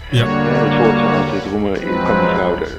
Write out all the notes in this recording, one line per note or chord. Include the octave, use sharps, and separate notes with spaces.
D3 G3 A#3 F#4 C#5
F3 F#3 G#3 C4 B4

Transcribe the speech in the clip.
Ja. In het voorbeeld van Astrid Roemer kwam die vrouw,